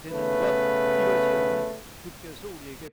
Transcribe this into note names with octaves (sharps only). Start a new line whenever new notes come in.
C#3 A3 B3 B4